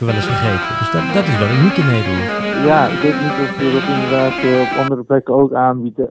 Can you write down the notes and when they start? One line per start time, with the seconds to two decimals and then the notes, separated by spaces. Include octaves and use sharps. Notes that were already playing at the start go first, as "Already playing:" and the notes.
0.08 G3
0.23 F3
0.27 G3
0.45 F3
0.62 E4
0.98 C4
1.10 A#3
1.22 G3
1.34 G#3
1.43 G3
1.52 A#3
1.60 C4
1.70 C#4
1.81 F4
1.94 F4
2.06 C#4
2.16 A#3
2.28 G#3
2.40 G#3
2.53 G3
2.65 F3
2.76 G3
2.89 F3
3.01 C#4
3.12 C4
3.30 G3
3.59 E3
3.72 F3
3.83 G3
3.96 G#3
4.08 E4
4.19 F4
4.31 F4
4.38 C#4
4.43 E4
4.54 G4
4.73 E4